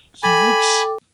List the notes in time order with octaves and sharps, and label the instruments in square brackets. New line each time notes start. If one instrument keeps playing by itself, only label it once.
[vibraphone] A4 G5 D6 [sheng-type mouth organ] G#5 B5